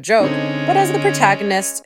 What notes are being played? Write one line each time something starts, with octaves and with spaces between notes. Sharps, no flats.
D3 G#3 C4 C#4 D#4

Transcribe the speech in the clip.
joke, but as the protagonist,